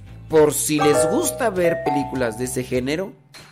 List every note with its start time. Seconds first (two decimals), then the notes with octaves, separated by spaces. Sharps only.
0.79 A#4 C#5 G5 D6
0.93 D#4 B4 D#5
1.64 E5
1.86 F#5 A5